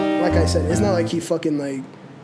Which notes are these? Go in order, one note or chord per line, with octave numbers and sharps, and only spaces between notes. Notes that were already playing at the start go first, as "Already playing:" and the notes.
Already playing: G3 D#4 G4
F2
A2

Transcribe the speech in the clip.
like i said it's not like he fucking like